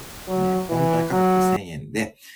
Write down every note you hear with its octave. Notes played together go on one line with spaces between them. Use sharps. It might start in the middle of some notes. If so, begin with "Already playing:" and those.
F#3
E3
F#3